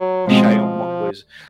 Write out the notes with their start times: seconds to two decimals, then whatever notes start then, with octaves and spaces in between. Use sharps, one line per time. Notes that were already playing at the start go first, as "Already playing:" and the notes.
Already playing: F#3
0.27 B2 F3 G#3 C4